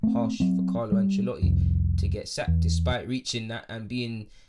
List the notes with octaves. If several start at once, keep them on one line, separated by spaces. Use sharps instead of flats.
A3 C4
F#3 C4
G3
C2 F2
E2